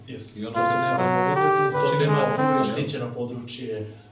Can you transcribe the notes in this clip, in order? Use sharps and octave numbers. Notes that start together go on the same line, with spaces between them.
F4
F#3
G4
B4
G#3
C4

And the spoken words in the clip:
Yes. I ono to kad nemamo vode, to to znači ti nema struje. Zaštićeno područje,